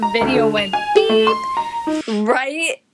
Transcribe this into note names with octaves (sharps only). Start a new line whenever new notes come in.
A#5
D2
D3
F7
G#5
G4
A3
C6
A#5
D#4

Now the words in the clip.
video went beep right